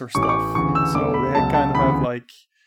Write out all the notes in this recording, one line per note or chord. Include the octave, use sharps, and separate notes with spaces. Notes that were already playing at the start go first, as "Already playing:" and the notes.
A1 A2 E3 C#6
D6
C#6
D2 C#3 E3 B3 C#6
E6
E2 D3 A3 D6
B5
C#2 B2 F#3 A5
A5
D2 C#3 E3 B3 B5